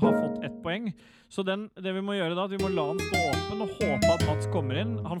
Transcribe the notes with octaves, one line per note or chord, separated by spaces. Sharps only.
G#3 A#3 A#4 C#5
G4
G#4
F5
G4
G#3
E5
G#2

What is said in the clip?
har fått ett poeng. Så den, det vi må gjøre da, at vi må la han stå åpen og håpe at Mats kommer inn. Han